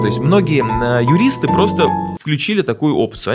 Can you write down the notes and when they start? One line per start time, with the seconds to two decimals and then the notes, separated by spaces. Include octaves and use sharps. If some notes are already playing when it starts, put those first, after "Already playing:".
Already playing: C#2 B2 A3 B5
0.61 B5
0.69 A5
1.07 B5
1.47 F#1 F#2 E3 A5
1.80 A5
1.87 G#5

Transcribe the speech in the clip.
То есть многие а, юристы просто включили такую опцию.